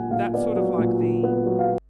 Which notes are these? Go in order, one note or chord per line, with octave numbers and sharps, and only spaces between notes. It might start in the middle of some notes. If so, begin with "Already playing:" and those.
Already playing: A#2 F#3 F#5 G#5
A#2 F5
B3 D5
F#3
A#2
A#2
B3
F#3
F5